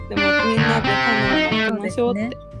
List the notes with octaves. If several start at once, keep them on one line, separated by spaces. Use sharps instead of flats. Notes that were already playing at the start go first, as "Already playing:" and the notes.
D4
C5
D2
C4 G4
D#4
A3